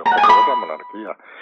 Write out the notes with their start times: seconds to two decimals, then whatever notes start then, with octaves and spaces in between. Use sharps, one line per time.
0.06 A#5
0.11 F#5
0.17 G#5
0.23 D#6
0.29 B5